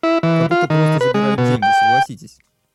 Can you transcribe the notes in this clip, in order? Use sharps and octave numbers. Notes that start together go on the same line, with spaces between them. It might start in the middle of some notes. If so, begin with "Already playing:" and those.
E4
E3
F4
D#3
B4
G#3
B2
G5